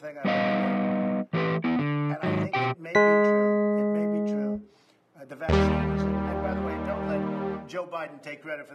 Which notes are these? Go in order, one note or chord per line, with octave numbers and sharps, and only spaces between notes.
G3 B3 D#4 D#5 F5
E3 F#3 A3 G4 B4
B3 E4
D3
G#2 D#3 F#3
B2 G4 G5
G#3 B6
D#2 G3